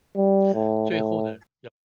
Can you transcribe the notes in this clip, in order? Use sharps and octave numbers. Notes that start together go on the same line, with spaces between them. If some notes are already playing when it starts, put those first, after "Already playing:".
G3
A2
A2